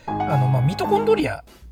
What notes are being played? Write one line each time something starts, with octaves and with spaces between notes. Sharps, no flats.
G#1 G#2 G#3 G#5
F#5
G#5
G#1 G#2 G#3 A5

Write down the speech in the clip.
あの、まあ、ミトコンドリア